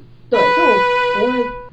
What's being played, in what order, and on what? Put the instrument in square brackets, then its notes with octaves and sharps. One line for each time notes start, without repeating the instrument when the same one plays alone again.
[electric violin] B4